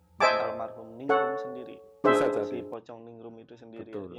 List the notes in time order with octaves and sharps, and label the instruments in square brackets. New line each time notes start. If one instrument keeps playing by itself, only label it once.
[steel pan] C5 D#5 E5 G#5 A5 D6
A4 C#5 F#5
D4 G#4 C5 E5